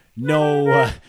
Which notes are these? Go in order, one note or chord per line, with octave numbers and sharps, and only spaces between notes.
B4
G4
A#4